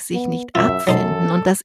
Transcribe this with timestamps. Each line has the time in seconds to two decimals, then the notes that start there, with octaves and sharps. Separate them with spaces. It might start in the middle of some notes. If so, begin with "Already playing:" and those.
0.14 B3
0.55 F#2 F4 E5
0.87 F#2 F#3 D#4 A4 C5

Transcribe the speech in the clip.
sich nicht abfinden und das